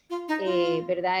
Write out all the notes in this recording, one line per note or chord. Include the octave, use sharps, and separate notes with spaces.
F4
D#4
F4